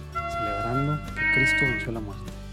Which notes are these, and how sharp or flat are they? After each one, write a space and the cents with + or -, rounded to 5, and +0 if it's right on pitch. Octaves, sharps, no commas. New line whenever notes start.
F5 -35
D#4 +15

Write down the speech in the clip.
celebrando que Cristo venció la muerte.